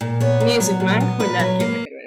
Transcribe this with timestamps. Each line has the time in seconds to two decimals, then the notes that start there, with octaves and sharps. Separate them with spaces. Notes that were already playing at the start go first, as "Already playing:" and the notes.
0.01 A#2
0.20 B3 C#5
0.40 A#2
0.60 F#3
0.80 A#2
1.00 B3
1.20 A#2 B4
1.40 F#3
1.60 A#3